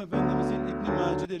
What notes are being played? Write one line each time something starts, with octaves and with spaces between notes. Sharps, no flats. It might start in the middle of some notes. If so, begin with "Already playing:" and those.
D2 D3 F#3 B3
D#2 D3 F#3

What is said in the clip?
efendimizin İbn Maci'de